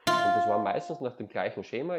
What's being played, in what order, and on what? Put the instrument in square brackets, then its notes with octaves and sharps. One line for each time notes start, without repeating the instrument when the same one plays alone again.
[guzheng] F4